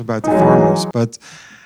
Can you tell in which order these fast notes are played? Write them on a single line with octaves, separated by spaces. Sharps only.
D#4 G#4 F#3 G#3 E3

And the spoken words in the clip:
about the farmers but